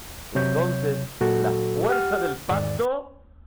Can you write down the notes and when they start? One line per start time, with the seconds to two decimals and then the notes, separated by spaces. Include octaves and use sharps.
0.35 C3 F#3 C#5 G6
1.21 A#2 F#3 F#4 A4
1.89 G4 F#5 F6
2.50 E2 G#2 D#3 D5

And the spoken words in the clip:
entonces la fuerza del pacto